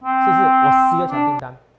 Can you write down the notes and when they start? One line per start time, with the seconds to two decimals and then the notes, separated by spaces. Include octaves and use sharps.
0.04 C4
1.11 D4